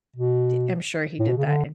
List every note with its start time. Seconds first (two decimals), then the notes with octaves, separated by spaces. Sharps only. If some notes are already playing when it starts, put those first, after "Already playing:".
0.16 B2
1.19 A2
1.28 B2
1.37 C#3
1.46 D3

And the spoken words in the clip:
I'm sure he did that in